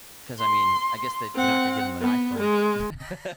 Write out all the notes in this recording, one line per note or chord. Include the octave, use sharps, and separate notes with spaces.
C6
C4 F#5
B3
G#3